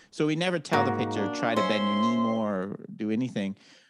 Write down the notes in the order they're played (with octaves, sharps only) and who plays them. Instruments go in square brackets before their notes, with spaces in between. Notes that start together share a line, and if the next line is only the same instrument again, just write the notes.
[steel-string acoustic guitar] G#2 [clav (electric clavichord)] A#3 F#4 A#5
[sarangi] D4
[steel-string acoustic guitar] C#4 C5 E5 [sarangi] C6